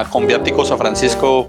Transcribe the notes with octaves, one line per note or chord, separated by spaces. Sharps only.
C#3 E3 G3 G#4
A#2 G3
A#4